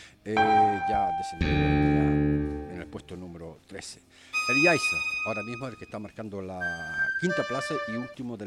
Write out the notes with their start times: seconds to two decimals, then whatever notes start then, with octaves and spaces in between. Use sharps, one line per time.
0.37 G5
1.41 D2
4.34 D#6
6.61 G6
7.28 D5